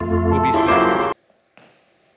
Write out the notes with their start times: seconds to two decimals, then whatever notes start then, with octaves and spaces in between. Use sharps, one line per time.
0.01 F2 A3 F4
0.31 A4
0.54 C#3 E4 F4 G4 C6
0.68 F#3 A#3 C5 D6